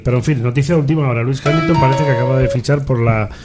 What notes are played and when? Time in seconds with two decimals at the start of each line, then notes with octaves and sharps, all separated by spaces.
1.46 E4
1.74 A#5
1.92 C#5